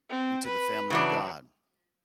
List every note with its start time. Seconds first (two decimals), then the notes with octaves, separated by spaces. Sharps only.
0.10 C4
0.45 B4
0.90 C#3 E3 F#3 D4